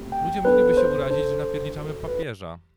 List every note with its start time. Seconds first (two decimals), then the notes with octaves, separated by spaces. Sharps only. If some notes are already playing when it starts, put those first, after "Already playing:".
Already playing: A3 C4 G4
0.12 G5
0.45 B3 D4 A4 B4
0.77 C5
1.10 D4 A4 C5
1.76 D4 F#4 A4
2.08 B4